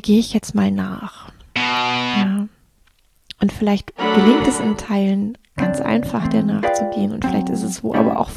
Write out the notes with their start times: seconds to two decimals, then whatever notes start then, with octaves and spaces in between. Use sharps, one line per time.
1.57 B2
3.99 F#3 A3 D4 A#4 F#5 B5
5.58 C#3 C4 D4
6.20 E3 A3 C4
6.63 F4 G#4 B4 D5 F5 G5
7.24 F#3 C4
7.94 G3 A3 C#4 D#4 E4 G4